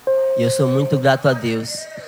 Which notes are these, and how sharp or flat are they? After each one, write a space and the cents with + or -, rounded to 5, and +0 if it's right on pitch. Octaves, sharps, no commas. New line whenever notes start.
C5 +25